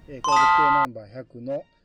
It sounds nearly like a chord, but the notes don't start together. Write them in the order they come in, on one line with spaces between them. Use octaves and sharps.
C6 A5 D#6 B6 F6